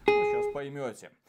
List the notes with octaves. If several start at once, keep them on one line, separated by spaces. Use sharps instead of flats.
G#4